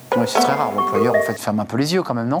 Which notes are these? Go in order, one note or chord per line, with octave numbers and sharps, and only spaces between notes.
B4 C5
A3 B3
F#5 B5
G4 C#6
G4 A4 A#4
D#5 E5